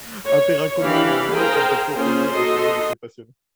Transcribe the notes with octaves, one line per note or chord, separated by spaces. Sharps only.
C#5
E3 D4 G4 F5 B5
G#4 A#4 C5 F5 G5 A#5
A#3 C#4 F4 G#4 C5
D#4 F#4 A4 D#5 C6